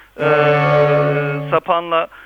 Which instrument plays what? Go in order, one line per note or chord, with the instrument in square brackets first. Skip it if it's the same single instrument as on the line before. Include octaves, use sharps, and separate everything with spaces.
[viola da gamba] D3 C#4 C#5 [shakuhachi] D5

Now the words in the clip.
e, sapanla,